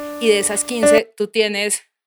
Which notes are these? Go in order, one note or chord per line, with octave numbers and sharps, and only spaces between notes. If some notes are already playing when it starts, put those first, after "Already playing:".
Already playing: D4
D4